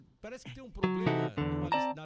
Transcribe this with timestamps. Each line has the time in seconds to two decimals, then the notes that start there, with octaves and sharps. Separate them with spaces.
0.84 F#3
1.06 C3 E3 D#4 E4 F#4 A4
1.38 E2 D3
1.72 C4 D5 A5 A#5